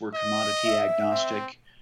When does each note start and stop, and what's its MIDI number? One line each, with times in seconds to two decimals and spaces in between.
0.15 0.88 75
0.65 1.29 76
1.11 1.48 60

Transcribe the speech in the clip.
We're commodity agnostic,